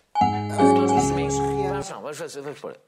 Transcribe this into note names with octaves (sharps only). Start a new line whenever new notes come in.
G#5
G#2 F#5
F#3 C#4 G#4 G#5
G#5
C#2 F#5